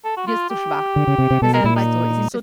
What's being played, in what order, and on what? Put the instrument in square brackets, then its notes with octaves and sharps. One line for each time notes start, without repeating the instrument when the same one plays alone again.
[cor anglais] A4
F#4
F4
G4
[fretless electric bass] D3
C#3
C3
C3
[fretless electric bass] B2 [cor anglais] A4
[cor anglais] A#4
[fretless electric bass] A#2 [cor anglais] E4
[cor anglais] D#4